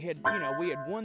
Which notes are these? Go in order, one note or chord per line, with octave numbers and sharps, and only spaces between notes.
E5 C6 F#6 G6 A6